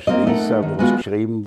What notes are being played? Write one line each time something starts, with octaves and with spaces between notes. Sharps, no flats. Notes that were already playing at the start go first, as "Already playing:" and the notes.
A#3 C4 F4 D#5
A3 D#4 A#4 F#5
D#3
G#3 B3 F4 F#4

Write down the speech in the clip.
Schließer was geschrieben,